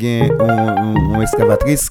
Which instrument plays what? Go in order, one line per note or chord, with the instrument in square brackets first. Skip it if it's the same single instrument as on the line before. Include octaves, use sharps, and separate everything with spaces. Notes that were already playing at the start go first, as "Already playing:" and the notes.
[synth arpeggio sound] C#2 C3 D#3 G#4
A#4
C#5
F5
G5
F5
G5
C#2 C3 D#3 A#5
G5
F5
G#4
A#4
C5
C#5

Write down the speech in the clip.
gen yon eskavatris